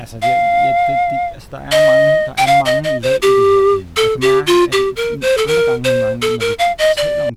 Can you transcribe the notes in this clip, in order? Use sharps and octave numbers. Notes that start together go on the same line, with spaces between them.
F5
D#5
G5
F5
D#5
D#5
C5
G4
A4
G4
F4
G4
A#4
C5
A4
A#4
C5
A4
A#4
F5
D#5
D5